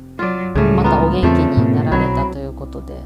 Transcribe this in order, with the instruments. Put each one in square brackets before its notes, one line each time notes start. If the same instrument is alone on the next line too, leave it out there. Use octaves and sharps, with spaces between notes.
[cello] F#3 [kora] F4 D5
[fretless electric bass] C#2 [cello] A2 G3 [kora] C#3 A3
[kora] B3 F4 [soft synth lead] A#5
[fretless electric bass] E2 [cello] C#3 [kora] F3 A3 A4 [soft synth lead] C4
[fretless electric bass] G#2 B2 A#3
[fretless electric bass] B1 [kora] F#3 [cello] C4 [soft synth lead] B5